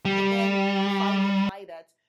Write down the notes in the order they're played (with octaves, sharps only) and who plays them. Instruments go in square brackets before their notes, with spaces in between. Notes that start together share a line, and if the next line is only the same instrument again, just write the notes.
[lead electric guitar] G3